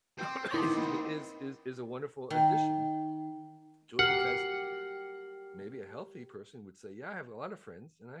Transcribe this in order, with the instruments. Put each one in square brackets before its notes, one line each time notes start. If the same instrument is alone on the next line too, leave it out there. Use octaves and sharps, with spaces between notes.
[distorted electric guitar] C5 G5 [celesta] G6
[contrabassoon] D#3 [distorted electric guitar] B3 C4 [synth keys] E4 [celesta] C6 D6 D#6
[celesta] D#5 B5
[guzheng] D#3
[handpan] F#4 G4 A#4 [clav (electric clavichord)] F#5 [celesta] F6 C7